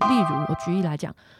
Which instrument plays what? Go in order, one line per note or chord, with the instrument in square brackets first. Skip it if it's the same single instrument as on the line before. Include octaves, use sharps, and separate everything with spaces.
[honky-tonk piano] E5 G5 C6 D6 D#6